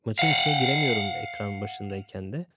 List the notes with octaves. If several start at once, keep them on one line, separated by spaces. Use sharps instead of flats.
F5 F#5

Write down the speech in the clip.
Maçın içine giremiyorum ekran başındayken de.